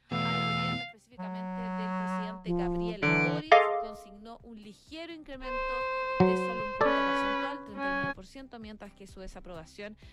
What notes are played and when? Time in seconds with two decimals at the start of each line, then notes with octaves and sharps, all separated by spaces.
0.12 E2 B2 A3 B3 F5 E6
1.19 F#3
2.46 F3
3.03 D3 E3 F#3 D7
3.51 G#4 A4 D#5 F5 C6 D6
5.44 C5
6.20 F#3
6.81 C#4 A4 B4 D5
7.76 C#4 G#5